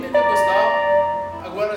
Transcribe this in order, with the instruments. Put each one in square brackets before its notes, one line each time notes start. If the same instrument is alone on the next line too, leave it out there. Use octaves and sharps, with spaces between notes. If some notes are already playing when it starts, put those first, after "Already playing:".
[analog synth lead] D5 [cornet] A#5